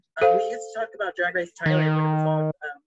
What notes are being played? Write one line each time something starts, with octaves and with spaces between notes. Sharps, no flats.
A4 C5 F5
D#3